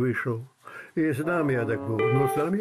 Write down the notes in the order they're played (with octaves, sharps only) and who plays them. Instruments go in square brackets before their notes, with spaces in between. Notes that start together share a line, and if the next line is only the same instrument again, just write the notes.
[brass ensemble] C3 F3 E4
C#3
[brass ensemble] G4 [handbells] A4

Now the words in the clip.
выйшаў. І з нами я так быў, но з нами